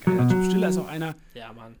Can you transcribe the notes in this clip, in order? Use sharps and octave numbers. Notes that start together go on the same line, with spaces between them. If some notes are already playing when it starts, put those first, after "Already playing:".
F#3
B2
F#3